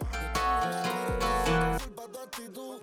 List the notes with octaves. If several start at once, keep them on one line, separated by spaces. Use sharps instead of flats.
A4 F5 G5
F#4 A4 C#5 D#5 E5
F3 F#4
F#3 B3 A#4 C6
A#3 F#4 A4 B4 C#5 A5
E2 E3 A#3 B4 F#5 A5